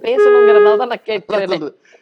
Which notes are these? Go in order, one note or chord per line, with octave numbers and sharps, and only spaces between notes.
G#4